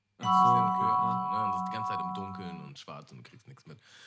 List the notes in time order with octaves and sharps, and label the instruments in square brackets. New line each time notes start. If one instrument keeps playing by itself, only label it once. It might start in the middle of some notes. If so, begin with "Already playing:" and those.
[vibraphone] F#3 F#5 B5 C#6 E6